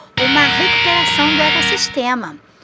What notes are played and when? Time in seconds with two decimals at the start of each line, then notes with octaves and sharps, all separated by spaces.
0.18 A#4 F#5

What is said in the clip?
uma recuperação do ecossistema.